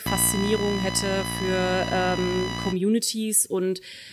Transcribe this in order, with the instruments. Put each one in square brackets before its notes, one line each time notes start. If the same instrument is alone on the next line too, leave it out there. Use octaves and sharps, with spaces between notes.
[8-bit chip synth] A#1 B5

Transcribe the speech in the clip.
Faszinierung hätte für ähm, Communities und